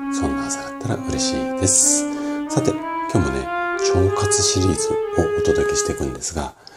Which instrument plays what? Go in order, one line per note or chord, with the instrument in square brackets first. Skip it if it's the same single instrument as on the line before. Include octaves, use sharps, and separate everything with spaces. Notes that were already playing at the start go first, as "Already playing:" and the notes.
Already playing: [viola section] C#4
C4
D4
D4
D#4
E4
F4
F4
G4
G#4
G#4
A4
G#4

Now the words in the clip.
そんな朝だったら嬉しいです。さて今日もね腸活シリーズをお届けしていくんですが